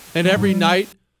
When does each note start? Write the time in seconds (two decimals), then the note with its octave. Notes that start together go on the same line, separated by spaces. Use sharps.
0.24 F3
0.30 G3
0.36 G#2
0.42 G3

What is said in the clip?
and every night,